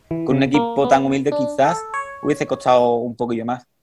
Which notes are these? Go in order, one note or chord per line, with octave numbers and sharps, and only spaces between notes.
E3
C#3
A#3
B3
D4
A4
C#5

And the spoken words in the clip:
con un equipo tan humilde quizás hubiese costado un poquillo más.